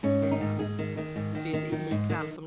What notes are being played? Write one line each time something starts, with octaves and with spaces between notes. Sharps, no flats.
G#2 C#4
D#3
D#4
G#2
G#2 G#4
D#3
D#3
G#2
D#3
D#3
D#3
G#2
D#3